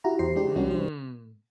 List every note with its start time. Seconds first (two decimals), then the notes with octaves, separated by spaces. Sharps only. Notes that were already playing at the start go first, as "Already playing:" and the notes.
0.04 E4 F#4 G4 A#5
0.19 E2 G4 C5 C7
0.36 G#3 D4 G4
0.55 C2 G3 C#4 D4 F#4
0.71 C5